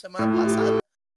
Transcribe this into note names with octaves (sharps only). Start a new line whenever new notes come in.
A2
F4
G4
A4